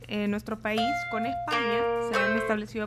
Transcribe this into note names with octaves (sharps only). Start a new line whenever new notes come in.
F5
A#3 A#4
A3 C5 E6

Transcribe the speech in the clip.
en nuestro país, con España, se han establecido